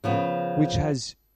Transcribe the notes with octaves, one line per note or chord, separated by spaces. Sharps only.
C#3 F3 B3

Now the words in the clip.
which has